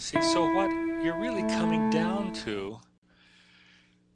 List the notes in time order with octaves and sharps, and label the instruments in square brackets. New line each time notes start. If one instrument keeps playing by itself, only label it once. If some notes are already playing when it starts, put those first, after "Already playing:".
[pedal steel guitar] E4
[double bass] A3